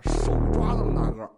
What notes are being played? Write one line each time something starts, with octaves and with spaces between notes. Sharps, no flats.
D#1